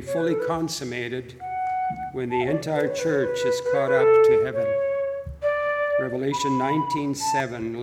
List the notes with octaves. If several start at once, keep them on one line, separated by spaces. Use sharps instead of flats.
C#5
B4
A4
B4
F#5
A5
E5
C#5
D5
B4
C#5
B4
C#5
B4
B4
C#5
B4
A4
C#5
D5
B5
A5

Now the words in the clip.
fully consummated when the entire church is caught up to heaven. Revelation 19:7